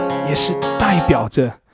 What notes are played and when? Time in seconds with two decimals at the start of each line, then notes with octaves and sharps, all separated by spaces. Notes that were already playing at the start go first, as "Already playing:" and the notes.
Already playing: F3 G#3 C#4
0.10 C#3
0.36 C#3
0.62 A#3 C#4
0.80 C4
0.89 F3
0.97 C#4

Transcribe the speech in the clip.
也是代表着